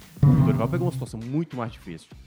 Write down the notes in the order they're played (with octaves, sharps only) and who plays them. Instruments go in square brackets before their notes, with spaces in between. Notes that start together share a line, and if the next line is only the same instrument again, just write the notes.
[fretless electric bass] C#3
B3
D#3
C3